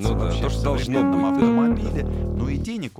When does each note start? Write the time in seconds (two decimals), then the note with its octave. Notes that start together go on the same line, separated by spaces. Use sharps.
0.05 A1
0.96 C#4
1.42 A#3
1.71 D#1